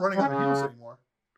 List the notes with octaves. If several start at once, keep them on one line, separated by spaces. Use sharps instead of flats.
G3
C#4
C#3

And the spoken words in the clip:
running on their heels anymore.